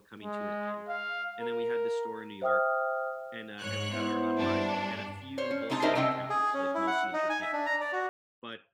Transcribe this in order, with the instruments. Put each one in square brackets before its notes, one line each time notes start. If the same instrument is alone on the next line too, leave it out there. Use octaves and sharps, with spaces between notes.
[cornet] G#3
F5
A#4
[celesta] C5 E5 G5 D#6 F6
[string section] G#2 C#5 F#6
[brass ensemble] B3 E4 C5
[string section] G2 D4
[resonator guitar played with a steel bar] C5 C#5
C#4
C3 G#3 D#4 G4 A5
D4 D#4 A#4 C5 D#5 E5
C3 C4 C#4 D#5 G5
[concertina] G#4
C#4
E4
F#5
D#4
G#5
E5
D4
A#5
D5
F#4